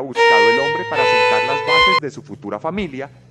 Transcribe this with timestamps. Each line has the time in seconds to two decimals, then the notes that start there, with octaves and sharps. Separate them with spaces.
0.16 A#4
0.94 A4 B4
1.65 B4 C6